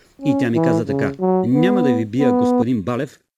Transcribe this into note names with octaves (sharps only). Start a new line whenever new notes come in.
C#4
E3
C#3
F#3
B3
B3